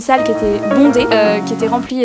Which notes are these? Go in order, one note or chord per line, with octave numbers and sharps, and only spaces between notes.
A2 D#4 D#5
A2
A2
D#5
A2 C#4 C#5
A2 A#3 A#4
A#3 A#4
A2 A3 A4
C#3 F#3 F#4
C#3
F#2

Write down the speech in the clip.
salle qui était bondée, euh, qui était remplie.